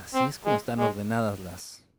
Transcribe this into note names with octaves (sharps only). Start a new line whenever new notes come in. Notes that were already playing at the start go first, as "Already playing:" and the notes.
C4
G#3
G#3